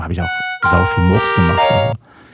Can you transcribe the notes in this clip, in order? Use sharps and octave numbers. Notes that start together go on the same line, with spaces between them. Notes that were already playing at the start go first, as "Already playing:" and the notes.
F#5
A#4 G5 C6 F6
G4
C#5 D#5 F5 G5 A#5